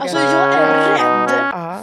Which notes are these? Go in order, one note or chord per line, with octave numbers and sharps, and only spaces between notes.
C#3 C#4
D#3
B2 D#4
C#4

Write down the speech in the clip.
Alltså jag är rädd Ja.